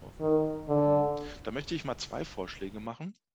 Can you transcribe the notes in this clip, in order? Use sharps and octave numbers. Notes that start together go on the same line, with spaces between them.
D#3
D3